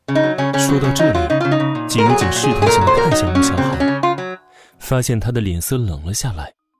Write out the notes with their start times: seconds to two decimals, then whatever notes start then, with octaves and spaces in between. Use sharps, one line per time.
0.08 C#3
0.15 D#4
0.23 F#3
0.38 C#3 C#4
0.53 C#3 C#4
0.69 F#3 C4
0.84 C#3 C#4
0.99 F#3 D#4
1.15 F#3 F4
1.30 C#3 D#4
1.41 C#3 F4
1.51 D#4
1.60 C#3
1.75 A#2
1.90 A#2
1.98 A#4
2.06 F#3 G#4
2.21 A#2 F#4
2.36 A#2
2.44 G#4
2.51 F#3
2.62 G#4
2.66 A#2 A#4
2.81 F#3
2.87 C5
2.97 F#3 A#4
3.11 F#3 D#4
3.27 F#3
3.35 C#4
3.42 A#2
3.57 C#3 C4
3.73 F#3
3.80 C#4
3.88 C#3
4.03 C#3 F4
4.18 F#3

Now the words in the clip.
说到这里，季如锦试探性的看向穆萧寒，发现他的脸色冷了下来，